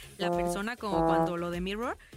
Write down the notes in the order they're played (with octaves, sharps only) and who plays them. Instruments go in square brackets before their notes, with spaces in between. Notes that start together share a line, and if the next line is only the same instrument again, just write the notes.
[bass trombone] F3
E3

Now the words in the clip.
la persona como cuando lo de Mirror,